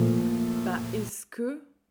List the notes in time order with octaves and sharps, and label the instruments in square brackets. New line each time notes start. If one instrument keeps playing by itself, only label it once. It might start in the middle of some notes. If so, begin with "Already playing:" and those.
Already playing: [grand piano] A#2 F3 A3